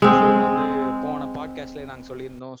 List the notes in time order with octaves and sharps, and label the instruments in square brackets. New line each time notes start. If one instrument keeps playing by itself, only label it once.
[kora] G#3 C4